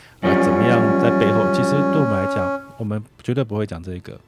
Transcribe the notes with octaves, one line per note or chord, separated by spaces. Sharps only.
F#2 F3 G3 C#4